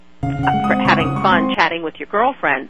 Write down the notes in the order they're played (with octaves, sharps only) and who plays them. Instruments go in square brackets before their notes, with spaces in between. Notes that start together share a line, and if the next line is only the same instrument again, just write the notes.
[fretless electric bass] C#3 [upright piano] F5
[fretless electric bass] C#3 [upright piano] F#5
[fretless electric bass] G#3
[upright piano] D#6
[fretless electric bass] C4
[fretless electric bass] C#3 [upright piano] C#6
[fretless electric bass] C#3 [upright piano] D#6
[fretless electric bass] G#3 [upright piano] C#6
[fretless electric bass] C4 [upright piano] C6